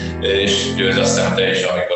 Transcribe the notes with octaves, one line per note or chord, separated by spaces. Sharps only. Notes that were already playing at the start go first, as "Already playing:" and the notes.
Already playing: E2 B2 G3
F2 C3 F3 A3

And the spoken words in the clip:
és Győz azt hiszem te is, amikor